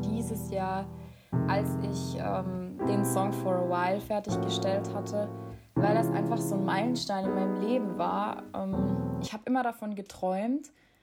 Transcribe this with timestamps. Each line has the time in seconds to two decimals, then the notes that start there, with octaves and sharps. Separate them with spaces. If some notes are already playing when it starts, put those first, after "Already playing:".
Already playing: E2 B2 G3
1.32 F2 C3 D#3 G#3
2.79 B2 G#3 C4 E4 G4
4.28 A2 F3 A#3 C#4 F#4
5.76 C3 E3 G#3 C#4 F4
7.24 G3 B3 D#4 G#4
8.72 E2 B2 F#3 A3 C4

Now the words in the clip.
dieses Jahr, als ich ähm, den Song For a While fertiggestellt hatte, weil das einfach so ein Meilenstein in meinem Leben war. Ähm, ich habe immer davon geträumt